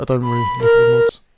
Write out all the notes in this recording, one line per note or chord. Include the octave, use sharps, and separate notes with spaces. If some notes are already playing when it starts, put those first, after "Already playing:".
B5
A#4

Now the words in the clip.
I don't really look at the mods.